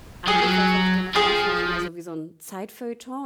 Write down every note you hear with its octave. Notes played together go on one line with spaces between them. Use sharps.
F#3 G#4
F3
F#3
F3 G#4